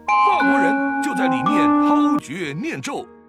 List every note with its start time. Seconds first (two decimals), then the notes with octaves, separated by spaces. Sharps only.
0.08 G#5 C6 D7
0.40 C#4 F#6
1.14 C4
1.46 D4 D6